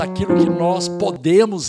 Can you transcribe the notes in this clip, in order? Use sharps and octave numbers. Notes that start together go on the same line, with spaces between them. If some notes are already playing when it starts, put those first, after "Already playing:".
Already playing: F#3
F3
E3
F3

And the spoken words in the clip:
aquilo que nós podemos